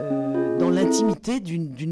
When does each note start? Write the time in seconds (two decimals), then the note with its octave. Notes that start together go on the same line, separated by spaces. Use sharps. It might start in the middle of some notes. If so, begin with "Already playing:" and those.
Already playing: D#5
0.10 C#4
0.34 F4 G#4
0.58 C4
0.81 E4 A4